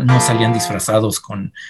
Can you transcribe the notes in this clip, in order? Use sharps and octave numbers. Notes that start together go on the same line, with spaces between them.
F3 A#3 G#4 E5 F5 G5 A5 B5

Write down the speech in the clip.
No, salían disfrazados con